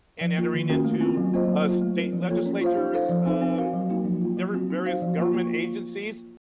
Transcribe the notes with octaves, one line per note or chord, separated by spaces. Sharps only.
F3
A#3 F4
D#3
A#3 C#4 F#4 A#4
A3
C4 F4
F#3
A#3 F4 C5 D#5
F#3
A#3 F4
A3
C4 D#4 A#4
F3
A#3 F4 A4 C#5
C#4
F4 C5 F5
D#4
A4 C5 F5
F3
C4 D#4 A4
C4
F#4 A#4 F5
F#3
A#3 D#4 F#4
F3
A#3 F4
F#3
C4 F#4
D#4
F#4 C5 F5
F3
A#3 F4
A#3